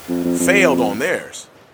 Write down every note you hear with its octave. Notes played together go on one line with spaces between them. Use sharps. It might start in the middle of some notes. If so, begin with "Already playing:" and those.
F2
F2
F2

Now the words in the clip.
failed on theirs.